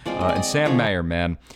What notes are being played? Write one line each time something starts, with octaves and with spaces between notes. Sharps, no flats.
F3 G#3 C4 D5
D#5
D5
D#5
D3 F3 G#3 C#5